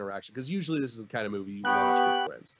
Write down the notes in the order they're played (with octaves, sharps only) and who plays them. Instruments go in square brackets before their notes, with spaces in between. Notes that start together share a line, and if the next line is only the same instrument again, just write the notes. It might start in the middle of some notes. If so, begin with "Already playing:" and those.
[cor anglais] B3 [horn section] G4 C#5 G5 [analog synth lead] F#6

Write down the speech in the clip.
interaction. Because usually this is the kind of movie you watch with friends.